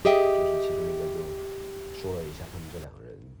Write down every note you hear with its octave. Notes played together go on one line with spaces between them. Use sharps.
G4 G#4 D#5 E5 G5